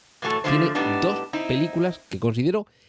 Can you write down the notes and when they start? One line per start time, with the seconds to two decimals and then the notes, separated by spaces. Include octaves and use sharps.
0.22 A2 E3 F#3 A3 A4
0.44 D3 F3 G#3 A3 C5
0.75 A2 G3 B3 D4 D#4
1.33 C4 D#4 E4